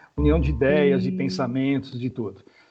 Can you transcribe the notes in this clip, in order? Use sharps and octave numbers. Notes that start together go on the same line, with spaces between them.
C#2
F#3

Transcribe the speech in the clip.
união de ideias, de pensamentos, de tudo.